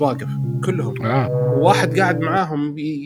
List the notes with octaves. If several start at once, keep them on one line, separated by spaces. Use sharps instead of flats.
C3 C#4
C#3 G#3
B2 F4
G#3
G4
D#5
C#3 B4
C3
B2
C3 D4
B2 A4
E4
D5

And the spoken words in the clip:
واقف كلهم. آه. وواحد قاعد معاهم